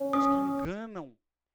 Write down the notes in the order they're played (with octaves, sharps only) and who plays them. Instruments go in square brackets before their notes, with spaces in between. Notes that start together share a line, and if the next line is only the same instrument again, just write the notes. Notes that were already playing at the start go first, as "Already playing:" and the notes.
Already playing: [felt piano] C#4 [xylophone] C#5
[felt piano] C#4 [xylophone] D#6